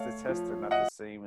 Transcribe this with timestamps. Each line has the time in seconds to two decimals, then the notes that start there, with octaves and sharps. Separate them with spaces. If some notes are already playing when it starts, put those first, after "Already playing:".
Already playing: A3 C#5 F5
0.29 F3
0.71 D#5 F#5